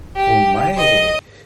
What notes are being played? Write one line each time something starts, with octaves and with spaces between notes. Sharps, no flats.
G4
D#5